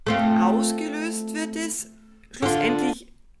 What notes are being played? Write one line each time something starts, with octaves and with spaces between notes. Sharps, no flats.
A3 C4 F4
D3 F4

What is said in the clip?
ausgelöst wird es schlussendlich